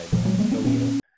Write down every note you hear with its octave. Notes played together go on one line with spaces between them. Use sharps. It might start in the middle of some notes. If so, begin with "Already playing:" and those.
A#2 F3 G3
F#3 G#3
G#3 A#3
C4 D4
A#2 B3 C#4